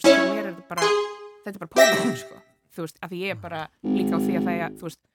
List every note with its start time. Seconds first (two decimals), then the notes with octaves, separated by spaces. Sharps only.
0.04 C#4 E4 C#5
0.78 G#4 C6
1.76 G4 E5 A#6 B6
3.84 G#1